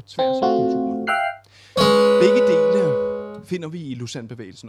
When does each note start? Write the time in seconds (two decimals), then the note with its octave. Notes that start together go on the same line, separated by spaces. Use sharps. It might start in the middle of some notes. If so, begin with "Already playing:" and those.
0.19 C4
0.42 A3 C4 F4 F#4
1.07 E5 F5 G5 F6 F#6 C7
1.77 G#3 C#4 B4